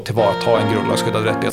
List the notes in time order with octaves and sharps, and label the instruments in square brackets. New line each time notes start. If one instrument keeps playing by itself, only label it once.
[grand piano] F3 [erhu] A#4
[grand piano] A#3 C#4 F4
F3
A#3 C#4 F4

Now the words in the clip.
tillvarata en grundlagsskyddad rättighet.